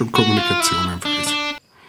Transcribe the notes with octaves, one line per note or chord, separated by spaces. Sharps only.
F#4
F4
E4
D4
D4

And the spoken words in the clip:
und Kommunikation einfach ist